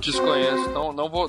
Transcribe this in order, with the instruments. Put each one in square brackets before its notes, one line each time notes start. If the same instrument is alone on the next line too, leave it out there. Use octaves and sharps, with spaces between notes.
[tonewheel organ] C4 F#4 [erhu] C5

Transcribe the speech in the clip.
Desconheço, não, não vou.